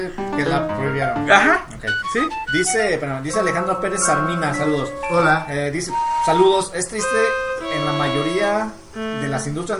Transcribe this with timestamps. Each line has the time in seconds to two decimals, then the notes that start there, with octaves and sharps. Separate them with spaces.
0.18 G3
0.33 D4
0.46 E3
0.57 D#4
0.69 G#2
0.86 A#4
1.02 F5
1.16 D3
1.30 D4
1.43 G#4
1.87 F#6
2.04 C#6
2.17 D#6
2.30 A5
2.47 F#6
2.66 F#5
2.78 F5
3.30 F3 F#3 C5 C#6 E6
4.02 C4 E5 C#6 F6 G6
4.51 D4 C#5 B6
5.03 A5 D7
5.90 A#5
6.99 C5 D#6
7.61 E4 C#5
8.94 A3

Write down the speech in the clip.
sí, que la prohibieron. Ajá. Ok. ¿Sí? Dice, bueno, dice Alejandra Pérez Sarmina, saludos. Hola. Eh, dice, saludos, es triste en la mayoría de las industrias